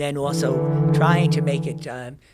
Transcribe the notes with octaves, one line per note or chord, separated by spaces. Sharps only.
D3 E3